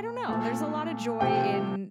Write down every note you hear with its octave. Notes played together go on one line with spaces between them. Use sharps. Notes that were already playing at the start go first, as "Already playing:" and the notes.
Already playing: A#2
A#2 A3
C3 F3 A3 G5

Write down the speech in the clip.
don't know, there's a lot of joy in,